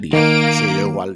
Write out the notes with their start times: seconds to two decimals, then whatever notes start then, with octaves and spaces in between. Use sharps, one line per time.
0.13 D#3 A#3 D7